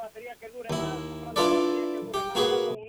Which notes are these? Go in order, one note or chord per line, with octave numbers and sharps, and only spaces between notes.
D#2 E4
D4 E4 F4 A4 B4 D5
G4
A#3 F#4 G#4 B4